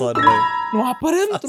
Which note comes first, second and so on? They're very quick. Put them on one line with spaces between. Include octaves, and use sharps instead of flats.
E6 A#6 G#6 B5 A#5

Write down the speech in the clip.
Passa lá no meio. Não há parâmetro.